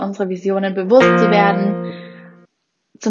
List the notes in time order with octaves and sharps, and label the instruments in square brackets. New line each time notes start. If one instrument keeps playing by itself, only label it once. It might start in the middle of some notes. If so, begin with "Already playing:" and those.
[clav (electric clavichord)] F3 A#3